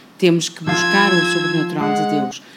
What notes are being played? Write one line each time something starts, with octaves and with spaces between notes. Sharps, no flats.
F3 F4 E6 G#6
G#3 F#5